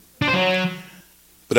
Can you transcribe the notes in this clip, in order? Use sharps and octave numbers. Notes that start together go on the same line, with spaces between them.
D4
C5
F#3